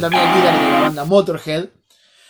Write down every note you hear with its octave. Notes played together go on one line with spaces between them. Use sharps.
C4 D#4 F4 F5 G5 G#5